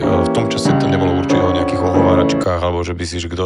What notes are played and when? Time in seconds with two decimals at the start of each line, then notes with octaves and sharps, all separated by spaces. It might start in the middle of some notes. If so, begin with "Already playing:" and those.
0.01 E3 A#3 C#4 G4
0.65 C#2 C#3 G3
1.29 F2 D3 F3 C#4
1.94 F2 C#3 E3 A3 C#4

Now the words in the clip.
v tom čase to nebolo určite o nejakých ohováračkách, alebo že by si, že kto